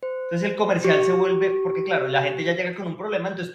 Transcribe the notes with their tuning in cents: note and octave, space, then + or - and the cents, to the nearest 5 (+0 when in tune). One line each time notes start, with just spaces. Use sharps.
C5 -25
G4 -35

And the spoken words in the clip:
Entonces el comercial se vuelve, porque claro, la gente ya llega con un problema, entonces